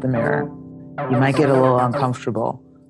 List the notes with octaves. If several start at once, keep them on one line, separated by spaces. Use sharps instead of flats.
D3
D3
C3
D3
C3
C3
D3
E3
C3
C3
D3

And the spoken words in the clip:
the mirror. You might get a little uncomfortable,